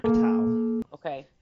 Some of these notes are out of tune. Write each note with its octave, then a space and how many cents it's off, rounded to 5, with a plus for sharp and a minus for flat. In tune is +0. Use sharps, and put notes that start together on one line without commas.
A#3 +0 A4 -35